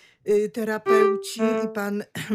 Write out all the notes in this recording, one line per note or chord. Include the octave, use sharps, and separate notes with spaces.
G4
A3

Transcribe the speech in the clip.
y, terapeuci i pan